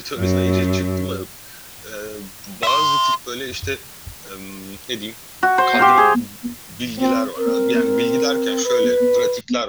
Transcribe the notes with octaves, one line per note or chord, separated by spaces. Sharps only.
F#2
E5 C6
F#4
C5
G4 C5 F5
G#4
C4
C4 A#4
B4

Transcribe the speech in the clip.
teorisine iyice çıktım da e, bazı tip böyle işte e, ne diyeyim kadim bilgiler var. Yani bilgi derken şöyle pratikler